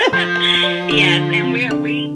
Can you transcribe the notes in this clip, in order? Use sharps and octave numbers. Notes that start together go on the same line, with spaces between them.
F3 C5